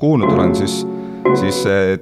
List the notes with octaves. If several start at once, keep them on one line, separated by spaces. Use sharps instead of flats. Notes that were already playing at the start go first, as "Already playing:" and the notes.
C#3 F#3 A3 F4 F#4
C#3 F#3 B3 F#4